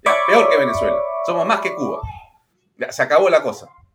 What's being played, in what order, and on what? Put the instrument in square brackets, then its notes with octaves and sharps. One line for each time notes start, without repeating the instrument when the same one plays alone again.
[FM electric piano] C#5 D5 E5 B5 C#6 D6